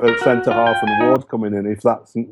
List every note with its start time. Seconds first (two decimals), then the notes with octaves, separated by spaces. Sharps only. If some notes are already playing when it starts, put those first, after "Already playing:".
0.08 A#4
0.21 F#4
0.51 F4
0.67 G5
0.87 G#5
1.01 D#4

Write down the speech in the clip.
at centre half and Ward coming in if that